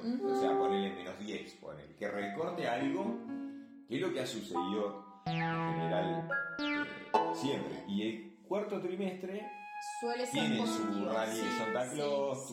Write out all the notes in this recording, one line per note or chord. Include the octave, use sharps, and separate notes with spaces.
G4
F5
F3
E4
A#3
C#4
G5 B5 D#6
E3 F#5
G#5 A6
C#5 F6 G#6
D4
E3 B4 A5
G#5
A3 F#6
E4
A4
A4